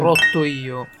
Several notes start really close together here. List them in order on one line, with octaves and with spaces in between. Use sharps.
E7 G7 A#6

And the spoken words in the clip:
rotto io.